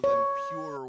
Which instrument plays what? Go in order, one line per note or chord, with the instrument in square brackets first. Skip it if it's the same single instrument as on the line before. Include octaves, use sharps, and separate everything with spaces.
[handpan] C#5